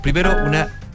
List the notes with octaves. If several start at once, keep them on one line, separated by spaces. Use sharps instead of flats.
G#3 F#5 D#6 F#6 G#6